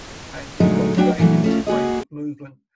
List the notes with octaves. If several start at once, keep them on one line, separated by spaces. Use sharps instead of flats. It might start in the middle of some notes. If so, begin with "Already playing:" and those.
A#2 D3 F#3 G#3 A3 D#4
F#3 A3 D4 F#4 G5
A#2 E3 F#3 A3
A3 C#4 F4
A#3 F#4 G#4 D#5